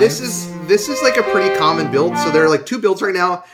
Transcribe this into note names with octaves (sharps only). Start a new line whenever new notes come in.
F3
C5 D#5
G4
A#2 F3
D4